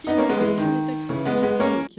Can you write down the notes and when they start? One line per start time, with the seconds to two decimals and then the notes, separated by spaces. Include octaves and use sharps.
0.07 B3 D#4
0.18 A#3 C#4
0.29 G#3 B3
0.40 E3 G#3
0.58 D#3
1.09 C#3 E3
1.25 G#3 B3
1.42 G#3 B3
1.60 A#3 C#4